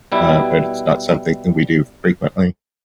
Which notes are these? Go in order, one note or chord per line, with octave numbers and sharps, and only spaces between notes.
B2 G3 E4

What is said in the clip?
uh, but it's not something that we do frequently.